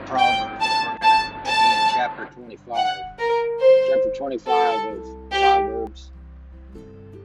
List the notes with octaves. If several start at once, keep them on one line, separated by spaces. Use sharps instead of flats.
G5
A5
A5
A5
F#5
A#4
C5
A4
G4